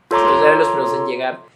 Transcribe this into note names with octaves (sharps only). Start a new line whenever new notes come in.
F4 A4 C#5 A#5 C6 D6